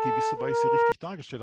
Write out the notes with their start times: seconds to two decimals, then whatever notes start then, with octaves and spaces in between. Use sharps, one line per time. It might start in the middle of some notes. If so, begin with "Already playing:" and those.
Already playing: A4
0.38 A#4